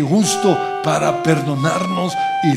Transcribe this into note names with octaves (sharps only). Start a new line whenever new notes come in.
G4 F#5
F4
C#6
G5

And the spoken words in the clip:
justo para perdonarnos y